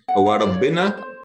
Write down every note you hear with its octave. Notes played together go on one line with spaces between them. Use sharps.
F#5
F5
D5
C#5
B4
C5
C5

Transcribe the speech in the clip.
هو ربنا